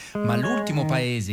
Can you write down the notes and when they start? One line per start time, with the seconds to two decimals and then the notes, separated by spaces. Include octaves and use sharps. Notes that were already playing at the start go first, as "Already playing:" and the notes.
0.15 G#3
0.43 G#3 C#5
0.71 D#3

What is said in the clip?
ma l'ultimo paese